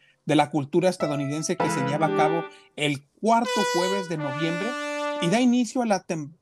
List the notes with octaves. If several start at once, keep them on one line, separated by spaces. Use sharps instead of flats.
E5
E3 G#3 A4 B4 F5
D4 G4 D6
B4
D4